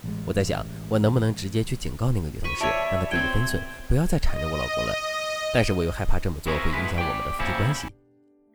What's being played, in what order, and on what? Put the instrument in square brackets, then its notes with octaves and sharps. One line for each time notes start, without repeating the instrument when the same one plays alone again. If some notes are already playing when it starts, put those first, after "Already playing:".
[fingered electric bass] A1 G#3
[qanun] B5 C#6 [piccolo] D#7
[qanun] C#5 D5 [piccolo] E5 [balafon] A5
[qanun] C4 C5 G5 [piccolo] G#6
[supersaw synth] D#5
[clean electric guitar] C4 E4 F#4 G#4 A#4 B4
B2 E3 G#3 E4 B4
D5 G5
A#2 C#3 F3 C4 C#4 E4